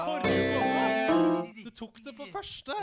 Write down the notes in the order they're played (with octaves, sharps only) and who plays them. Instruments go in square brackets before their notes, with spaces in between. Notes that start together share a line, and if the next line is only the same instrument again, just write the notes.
[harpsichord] C2 [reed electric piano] G2 [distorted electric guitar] A4 E5
[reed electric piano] C4 G5
[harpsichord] E3 F3 [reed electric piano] D#4 E4